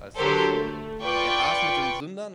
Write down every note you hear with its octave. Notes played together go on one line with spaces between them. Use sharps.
D3 F#3 G4 A4 A#4 C5
A3
F4 B4 D5 G5 C#6 D6